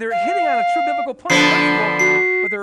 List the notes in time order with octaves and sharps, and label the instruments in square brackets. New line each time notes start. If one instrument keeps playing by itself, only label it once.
[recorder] F5
[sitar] D3 F3 B3 [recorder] D4 [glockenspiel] B6 C7
[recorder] F#4 [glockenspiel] C7